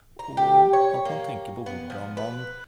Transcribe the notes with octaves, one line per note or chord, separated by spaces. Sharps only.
A#5
G4
C#5
A#3
B3
F3
B4